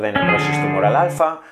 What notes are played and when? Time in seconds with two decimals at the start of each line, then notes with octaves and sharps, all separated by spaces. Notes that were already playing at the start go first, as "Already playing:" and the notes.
0.16 C#4
0.22 F3
0.29 G#4
0.36 D3